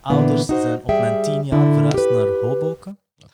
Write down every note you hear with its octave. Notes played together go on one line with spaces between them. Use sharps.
A#2 D3 E3 B3 D4
D#4 F#4 C5
G3 G#4 E5 G5
D3 E4
G4 B4